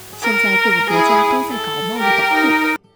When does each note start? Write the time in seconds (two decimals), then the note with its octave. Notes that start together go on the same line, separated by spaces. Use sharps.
0.22 A#4
0.89 E4 G#4
1.49 A4
1.98 G4 A#4
2.33 D#4 A#4